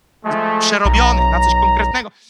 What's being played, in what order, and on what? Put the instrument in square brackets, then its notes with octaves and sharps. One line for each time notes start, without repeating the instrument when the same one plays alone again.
[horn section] F3 G#3 A3
[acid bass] B1 [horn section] A#5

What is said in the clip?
przerobiony na coś konkretnego.